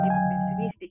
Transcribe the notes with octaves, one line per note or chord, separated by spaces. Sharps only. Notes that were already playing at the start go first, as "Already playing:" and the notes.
Already playing: F2 D3 F#3 D#5 F5 G5
G#5